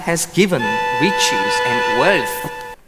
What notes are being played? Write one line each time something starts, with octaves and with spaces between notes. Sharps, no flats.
B4 A5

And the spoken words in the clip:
has given riches and wealth